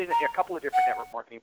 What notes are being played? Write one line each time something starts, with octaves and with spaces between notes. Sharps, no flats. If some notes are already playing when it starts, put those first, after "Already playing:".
A#5
F#5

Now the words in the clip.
in a couple of different network marketing